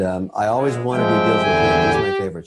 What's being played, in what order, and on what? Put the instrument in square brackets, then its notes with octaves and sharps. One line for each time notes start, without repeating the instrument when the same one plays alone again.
[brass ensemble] A#1 D3 G#3
[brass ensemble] C2 E5 G5 [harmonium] F3 G#3
[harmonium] E2 D3 G#5
[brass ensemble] G4